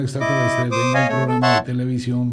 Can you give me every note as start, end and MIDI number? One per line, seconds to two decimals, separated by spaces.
0.20 0.62 64
0.20 0.62 75
0.20 0.62 86
0.72 0.93 72
0.72 0.93 86
0.72 0.93 87
0.94 1.07 73
0.94 1.07 75
0.94 1.07 77
0.94 1.07 80
1.08 1.24 57
1.08 1.24 73
1.28 1.38 69
1.43 1.58 73
1.43 1.58 76
1.43 1.58 78
1.43 1.58 81
1.43 1.58 84
1.43 1.58 85